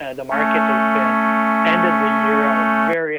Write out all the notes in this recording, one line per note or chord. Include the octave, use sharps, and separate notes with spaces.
A3 C#4